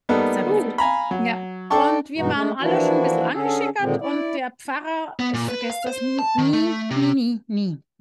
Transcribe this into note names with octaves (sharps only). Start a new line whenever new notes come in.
G3 A#3 B3 D#4 A4
F5 G#5 A#5 B5
F#3
D4 A4 D5 G5 A5 C#6
G2 B2 E3 G#3 D#4 F#4
G#3 A3
E3 F3 A#3 D4 E4 F#4
D3 C#4 G#4 A4
A#2 D3 D#3 G#3 C4
E4 D5
B3
A#2
B4
F5
C5
A5
D#3
A3
C3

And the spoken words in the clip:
serviert. Uh, ja. Und wir waren alle schon ein bisschen angeschickert und der Pfarrer, ich vergesse das nie, nie, nie, nie, nie.